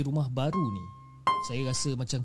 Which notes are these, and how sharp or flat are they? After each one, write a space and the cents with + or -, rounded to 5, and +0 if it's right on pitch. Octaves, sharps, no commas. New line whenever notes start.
C6 +40
C6 +0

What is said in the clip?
rumah baru ni, saya rasa macam